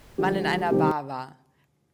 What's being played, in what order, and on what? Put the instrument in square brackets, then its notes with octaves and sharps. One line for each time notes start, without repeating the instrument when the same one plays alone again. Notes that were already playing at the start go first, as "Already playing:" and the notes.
[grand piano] D3 F3 G#3 G4
C3 D#3 G3 C4 G4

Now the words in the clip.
mal in einer Bar war.